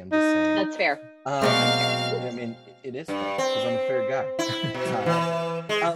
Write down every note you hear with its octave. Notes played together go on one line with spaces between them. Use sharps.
D#4
B2 F#3 G#3 A#3 C4 D5 F5 F6
G2
C4
E4
B2
E3
G#3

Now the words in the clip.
I'm just saying. That's fair. Um, That's fair. I mean, it is fair because I'm a fair guy. That's how I operate. Uh,